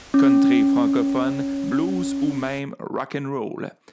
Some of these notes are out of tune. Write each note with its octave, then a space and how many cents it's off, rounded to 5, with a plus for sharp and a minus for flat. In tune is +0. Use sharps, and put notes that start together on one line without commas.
C#4 +0 C#5 +0